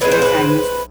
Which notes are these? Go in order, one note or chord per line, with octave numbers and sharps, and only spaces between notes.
A2 E3 G#3 C4 B4
C5
B4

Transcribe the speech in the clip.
tres años